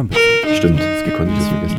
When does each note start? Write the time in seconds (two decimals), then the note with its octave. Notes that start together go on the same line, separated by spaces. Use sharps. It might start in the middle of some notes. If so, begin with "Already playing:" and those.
0.13 A#4
0.46 D#4
0.74 D#4
1.26 G#3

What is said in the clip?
einen Bezug. Stimmt, es wie konnte ich das es gibt vergessen?